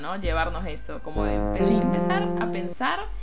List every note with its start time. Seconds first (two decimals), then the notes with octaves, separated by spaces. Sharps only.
0.24 G#1
1.16 F1 G#2
1.60 F3 G3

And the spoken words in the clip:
¿no? Llevarnos eso, como empe- Sí. empezar a pensar